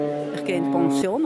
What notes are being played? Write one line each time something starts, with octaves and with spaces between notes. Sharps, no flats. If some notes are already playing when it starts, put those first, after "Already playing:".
Already playing: D3
C#3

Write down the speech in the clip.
Ich gehe in Pension